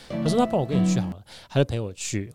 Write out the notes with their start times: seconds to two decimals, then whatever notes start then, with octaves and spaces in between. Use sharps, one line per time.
0.10 C#3 E3 A3 E4 D5
0.26 E5
0.70 D3 F#3 B3 E4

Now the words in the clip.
他说那不然我跟你去好了，他就陪我去。